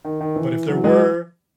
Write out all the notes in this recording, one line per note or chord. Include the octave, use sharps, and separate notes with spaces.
D#3
D#3
E3
E3 F#3
F#3 G#3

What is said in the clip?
But if there were,